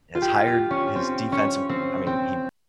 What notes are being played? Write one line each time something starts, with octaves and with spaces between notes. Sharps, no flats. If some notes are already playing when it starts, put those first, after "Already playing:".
F4
G4
F4
C#4
C4
C#4
C4
C4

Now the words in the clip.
has hired his defensive i mean he